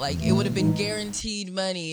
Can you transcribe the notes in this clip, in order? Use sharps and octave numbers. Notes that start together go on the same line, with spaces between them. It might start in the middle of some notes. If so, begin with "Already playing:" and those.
A2 E3 A3
A2 E3 G#3 D#4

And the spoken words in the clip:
Like it would have been guaranteed money.